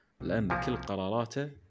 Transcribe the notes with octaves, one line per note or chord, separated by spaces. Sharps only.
C2 C3
A#2 F3 A#3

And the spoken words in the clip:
لأن كل قراراته